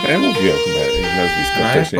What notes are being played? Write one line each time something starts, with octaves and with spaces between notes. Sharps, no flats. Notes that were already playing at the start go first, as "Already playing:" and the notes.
Already playing: F4
A#4
G4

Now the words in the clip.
No ja mówiłem chyba nazwisko No ja wcześniej.